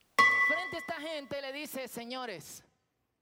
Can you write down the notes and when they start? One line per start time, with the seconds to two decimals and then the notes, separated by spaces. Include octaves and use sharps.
0.19 C#6 B6